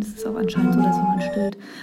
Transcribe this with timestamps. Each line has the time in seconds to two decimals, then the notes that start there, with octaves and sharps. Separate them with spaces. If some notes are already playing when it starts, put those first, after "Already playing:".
0.18 A4
0.55 F3 B3
0.78 G#5
1.18 D5 A6 A#6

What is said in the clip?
Es ist auch anscheinend so, dass wenn man stillt,